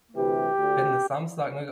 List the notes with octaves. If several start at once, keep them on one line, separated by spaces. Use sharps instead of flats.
D2 C3 E3 G4
D2 D3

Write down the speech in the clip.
Rennen ist Samstag, ne?